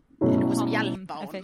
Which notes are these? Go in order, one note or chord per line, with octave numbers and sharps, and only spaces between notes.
B2 F#3 A3 C#4 E4